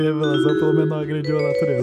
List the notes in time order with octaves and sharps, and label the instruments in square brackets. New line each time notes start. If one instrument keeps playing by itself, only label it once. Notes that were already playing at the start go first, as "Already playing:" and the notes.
Already playing: [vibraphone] D#4
F#4
E4
G#4
B4
C#5
B4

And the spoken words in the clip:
revelação pelo menos não agrediu a natureza.